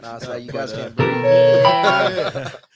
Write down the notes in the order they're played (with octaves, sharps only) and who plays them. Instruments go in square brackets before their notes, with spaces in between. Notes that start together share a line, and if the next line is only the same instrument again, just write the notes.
[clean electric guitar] B2 A4 A#4 [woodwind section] E3 F4 G4
[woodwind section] D#3
C#5
[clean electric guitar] E5 G5 B5
[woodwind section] C#6 F6